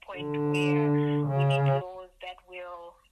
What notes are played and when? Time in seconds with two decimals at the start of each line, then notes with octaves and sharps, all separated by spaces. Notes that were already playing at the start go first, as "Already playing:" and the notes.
0.16 D3
1.27 C#3